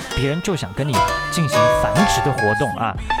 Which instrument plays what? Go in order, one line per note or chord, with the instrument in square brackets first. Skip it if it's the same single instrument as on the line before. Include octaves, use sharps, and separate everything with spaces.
[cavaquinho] A#4
E4 B4 E5 F5
D5
D#4 B4 C#5 D6
G4 C#5 F5 A5
G#5